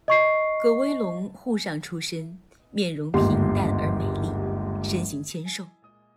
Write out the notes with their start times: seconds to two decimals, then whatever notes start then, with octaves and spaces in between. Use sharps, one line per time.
0.08 D#5 C#6 C7
3.14 G1 D#2 G#2 G4 C6